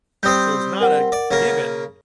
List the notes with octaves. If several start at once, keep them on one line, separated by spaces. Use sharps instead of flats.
G3 C4 C5 D#6 G6
A#4 F#5
D5
C#3 A#3